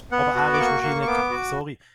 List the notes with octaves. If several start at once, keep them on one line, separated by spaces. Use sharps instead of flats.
B3 F#5
F#4
D6
A#3 C#6
A#3 C#6
C#6
B3 D6
F#4